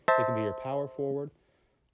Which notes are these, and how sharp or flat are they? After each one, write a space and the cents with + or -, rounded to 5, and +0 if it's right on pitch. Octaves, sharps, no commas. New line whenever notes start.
C5 +0 E5 -30 A5 +10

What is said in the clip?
He can be your power forward.